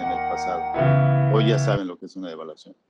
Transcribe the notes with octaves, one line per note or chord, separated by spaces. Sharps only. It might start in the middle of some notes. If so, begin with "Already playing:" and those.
Already playing: D#2 D#3 A#3 F#5
C#3 E3 B3 E4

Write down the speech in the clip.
en el pasado. Hoy ya saben lo que es una devaluación.